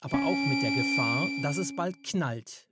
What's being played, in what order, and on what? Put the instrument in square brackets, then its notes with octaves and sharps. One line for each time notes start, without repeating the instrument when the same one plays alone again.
[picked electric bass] C#4 [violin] D7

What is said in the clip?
aber auch mit der Gefahr, dass es bald knallt,